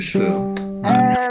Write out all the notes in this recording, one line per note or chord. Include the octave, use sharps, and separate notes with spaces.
G3 G4
B2 G3 A#3 C#4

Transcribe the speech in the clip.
cheveux. hein.